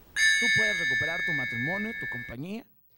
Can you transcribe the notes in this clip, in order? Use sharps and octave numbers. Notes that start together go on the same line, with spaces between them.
G#6 A6 C7 C#7